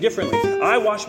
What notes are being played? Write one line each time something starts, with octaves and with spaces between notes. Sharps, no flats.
C#5
A#4
G4